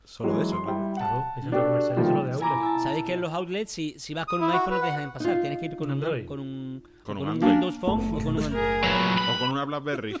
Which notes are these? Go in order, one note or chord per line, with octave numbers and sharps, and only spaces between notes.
E3 F#3 G#3
C6
G3 E4
F#5 A5
D4 F#4 G4 A4
A#2 D#3 F3 G3 A3 F4
E4 G#5 A#5 D6
E5 A5
D#6
E4
F#4
B4
F#5
D#4 F4
A#3 C#4 D4
F#1 A3
G#4 A#4
A#2 F#3 B4
B5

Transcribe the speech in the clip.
solo de eso, claro. Claro, hay centros comerciales solo de outlet. Sabéis que en los outlets, si, si vas con un iPhone, no te dejan pasar. Tienes que ir con un, Android. con un, Con un. Windows Phone o con un Android. O con una BlackBerry.